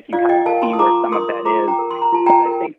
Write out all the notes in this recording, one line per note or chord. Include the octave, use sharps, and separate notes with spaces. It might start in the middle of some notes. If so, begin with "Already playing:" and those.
F4 D5 F5
D#5 G5
A#4 F5 A5
A5 C6
D#6
F4 A#5 D6
A#4 C6 D#6
F4 A#5 D6
G5 A#5
A#4
C6
A#5
F4 A5
G5 A#5
A#4